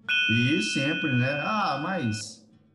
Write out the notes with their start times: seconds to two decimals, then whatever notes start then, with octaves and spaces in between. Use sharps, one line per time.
0.09 F#6 D#7 E7 G7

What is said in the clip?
E sempre, né? Ah, mas